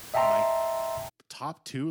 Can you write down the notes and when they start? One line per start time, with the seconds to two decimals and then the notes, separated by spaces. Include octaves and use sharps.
0.14 D#5 E5 G5 A5 A#5 C6